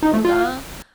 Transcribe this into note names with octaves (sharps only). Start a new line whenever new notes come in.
D#4
A3
F4